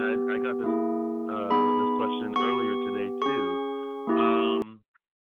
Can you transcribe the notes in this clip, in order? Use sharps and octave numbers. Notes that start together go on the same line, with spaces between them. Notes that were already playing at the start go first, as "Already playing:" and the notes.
Already playing: B3 G4
A#3 E4 G#4
B3 D#4 G#4 B5
B3 G4 C#6
C#4 G#4 C#6
A#3 E4 G4